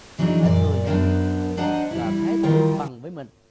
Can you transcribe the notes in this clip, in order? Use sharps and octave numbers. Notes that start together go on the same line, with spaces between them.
E3 F#3 D4 D#4 G#4
F#2 A#2 D5
F#2 B3 C4 D4 A#4 C5
D4 C5 D#5 F#5 A#5
G3 E4
D#3 G3 F4 A#4 G5